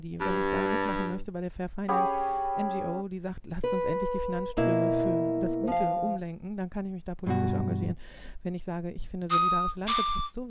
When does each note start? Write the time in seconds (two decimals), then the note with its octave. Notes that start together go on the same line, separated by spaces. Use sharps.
0.20 G2
1.88 C#4 G4 G#4 B5
3.64 B4
4.57 B2 A#3 E4
5.67 F3 F5
7.27 G2 B2 F#4
9.30 D#6
9.87 D6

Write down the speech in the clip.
die. Wenn ich da mitmachen möchte bei der Fair Finance NGO, die sagt, lasst uns endlich die Finanzströme für das Gute umlenken, dann kann ich mich da politisch engagieren. Wenn ich sage, ich finde solidarische Landwirtschaft so